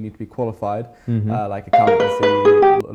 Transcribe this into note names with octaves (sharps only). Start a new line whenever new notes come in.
F5
A#4
B4
B4
G#4
G4